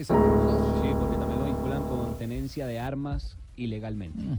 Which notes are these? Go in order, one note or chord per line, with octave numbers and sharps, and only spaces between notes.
D1 A2 G#3 A#5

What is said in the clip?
es el de los dos. Sí, porque también lo vinculan con tenencia de armas ilegalmente